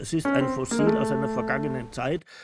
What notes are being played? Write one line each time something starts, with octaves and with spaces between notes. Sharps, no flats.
C#4
C4
A#3
G#3
A3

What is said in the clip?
es ist ein Fossil aus einer vergangenen Zeit